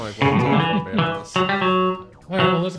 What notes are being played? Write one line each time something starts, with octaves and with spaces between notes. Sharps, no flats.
C#3
A2
B2
C#3
D3
E3
E3
F#3
G3
F#3
F#3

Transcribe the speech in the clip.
of like where it's at. If I'm being honest. All right, well, let's